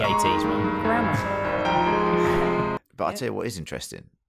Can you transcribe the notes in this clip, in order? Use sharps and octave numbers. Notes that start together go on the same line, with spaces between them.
G#3 A#5 C#6
D#3
G2
G2
G#1
G#1
G3
G#1
F3 G5 A#5
G#3
F3
C3
G#3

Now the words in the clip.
80s one. grammar. But I'll tell you what is interesting.